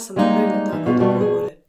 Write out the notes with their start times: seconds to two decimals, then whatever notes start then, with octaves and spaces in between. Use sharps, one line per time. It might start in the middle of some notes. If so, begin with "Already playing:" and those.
0.16 G3 G#3 A#3 D#4
0.72 E3
0.86 B2 B3 F4
1.00 B2 G3 A3 F#4
1.21 G#4